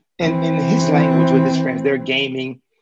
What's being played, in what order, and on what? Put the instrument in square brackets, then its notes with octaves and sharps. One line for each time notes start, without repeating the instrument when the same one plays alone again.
[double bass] E3 C4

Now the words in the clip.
in, in his language with his friends, they're gaming,